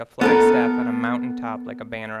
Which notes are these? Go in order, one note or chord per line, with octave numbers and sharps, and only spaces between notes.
B3 A4 A#4